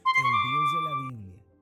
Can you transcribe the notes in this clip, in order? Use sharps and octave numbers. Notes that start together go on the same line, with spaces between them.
C6
C7
C#6
D6